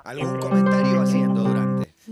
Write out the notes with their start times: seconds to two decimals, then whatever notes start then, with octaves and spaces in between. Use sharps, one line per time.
0.20 C3
0.51 G3
0.66 C5
0.83 C3
1.14 C4
1.45 C3